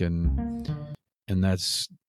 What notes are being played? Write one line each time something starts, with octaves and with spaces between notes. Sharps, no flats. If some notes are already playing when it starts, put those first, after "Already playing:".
C2
A#3
D3